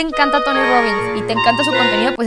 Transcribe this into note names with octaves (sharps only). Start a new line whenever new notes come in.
B4 D#5
G#4 A#4 D5 A5 C#6 G#6
A#2
G4 A#5 C6
C4 F4 B4 C5 F#6 B6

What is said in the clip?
encanta Tony Robbins y te encanta su contenido, pues